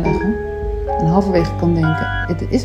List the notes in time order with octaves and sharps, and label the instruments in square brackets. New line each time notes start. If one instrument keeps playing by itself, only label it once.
[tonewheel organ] G3 F#4 G#4 [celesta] E4 A#5 D7
[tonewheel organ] G#4 [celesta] G#6
[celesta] C#5 G5 G#5
[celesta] F5 B5 F6 [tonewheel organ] F#5 F#6 G#6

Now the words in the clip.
leggen. En halverwege kan denken, het is